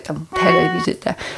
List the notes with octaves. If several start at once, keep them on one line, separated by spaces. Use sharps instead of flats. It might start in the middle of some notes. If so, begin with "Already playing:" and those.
F#4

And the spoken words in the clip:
tam telewizytę